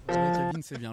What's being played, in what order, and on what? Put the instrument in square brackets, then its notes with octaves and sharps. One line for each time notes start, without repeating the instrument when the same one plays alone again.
[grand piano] F3